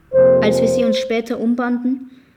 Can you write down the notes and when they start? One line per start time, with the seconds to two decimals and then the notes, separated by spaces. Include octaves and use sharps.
0.12 F2 C3 F3 A#3 C5
0.46 C5